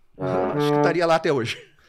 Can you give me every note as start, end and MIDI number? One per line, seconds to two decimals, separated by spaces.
0.19 0.50 42
0.53 0.87 50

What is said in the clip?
eu acho que estaria lá até hoje.